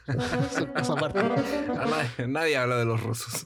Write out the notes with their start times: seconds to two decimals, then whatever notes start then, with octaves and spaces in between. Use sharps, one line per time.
0.17 B3
0.31 B3
0.41 C#4
0.56 C#4
0.73 B3
1.14 G3
1.22 A#3
1.29 B3
1.36 C#4
1.52 D4
1.68 B3
1.85 A#3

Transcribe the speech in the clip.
Son cosas aparte. A nadie, nadie habla de los rusos.